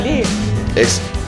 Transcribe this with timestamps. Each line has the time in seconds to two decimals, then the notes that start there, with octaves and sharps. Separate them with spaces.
0.09 G#3
0.40 G#2
0.54 F#2
0.70 F#2